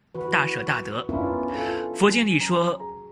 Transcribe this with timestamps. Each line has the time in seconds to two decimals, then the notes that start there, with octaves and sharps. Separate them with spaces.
0.15 E3 F#4 B4
1.09 B3 C#4 D4 E4 F4 A#4
1.50 F4 A4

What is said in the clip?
大舍大得。佛经里说